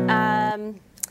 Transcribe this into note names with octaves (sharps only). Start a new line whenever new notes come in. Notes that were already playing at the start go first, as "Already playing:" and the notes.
Already playing: B2 F#3